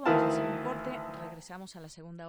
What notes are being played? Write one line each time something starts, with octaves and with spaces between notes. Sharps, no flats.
D2 D#3 E3 E4 F5 A5